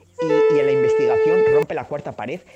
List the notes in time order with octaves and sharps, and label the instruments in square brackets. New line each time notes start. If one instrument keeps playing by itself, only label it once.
[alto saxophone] B4
A4